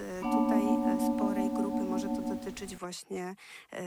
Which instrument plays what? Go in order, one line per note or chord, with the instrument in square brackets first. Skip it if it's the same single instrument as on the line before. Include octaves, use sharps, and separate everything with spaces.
[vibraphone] A#3 B3 D4 C#5 F#5 A5